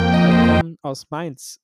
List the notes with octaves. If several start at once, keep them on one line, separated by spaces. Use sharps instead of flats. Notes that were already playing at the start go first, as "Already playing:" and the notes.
Already playing: F2 F3 A#3 G5
D#5
C5